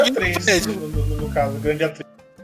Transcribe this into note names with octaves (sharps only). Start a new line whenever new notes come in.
G2 F3
A3
G1
C#2 C4
A2
D#4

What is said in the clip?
A3, no, no- no meu caso, o grande A3